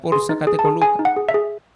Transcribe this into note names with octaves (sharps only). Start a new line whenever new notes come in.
G#4 C6
D#4
G#4
A5
G#4
G#4 G#5
D#4
F#5
G#4
E5
G#4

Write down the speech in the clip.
por Zacatecoluca